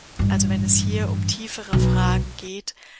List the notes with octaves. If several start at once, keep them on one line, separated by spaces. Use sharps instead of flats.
A1 G2
B1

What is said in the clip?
Also wenn es hier um tiefere Fragen geht,